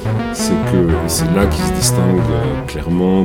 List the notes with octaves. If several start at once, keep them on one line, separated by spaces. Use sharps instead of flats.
A2
A#3
A3
B2
E2
E3
D#2
F#3
B2
A#2
C3